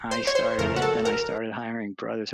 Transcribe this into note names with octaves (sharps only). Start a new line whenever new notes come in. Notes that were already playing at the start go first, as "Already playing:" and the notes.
C5
C#5
C5
F2 C#3 F3 A3 A#4
F#4
A4
A#4